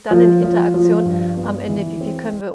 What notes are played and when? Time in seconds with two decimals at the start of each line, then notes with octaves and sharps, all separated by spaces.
0.11 F3
0.43 F3
0.74 F3
1.06 G2
1.37 B3
1.69 E3
2.01 C4